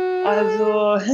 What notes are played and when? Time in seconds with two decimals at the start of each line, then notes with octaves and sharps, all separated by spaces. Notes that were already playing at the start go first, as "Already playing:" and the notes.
Already playing: F#4
0.26 A4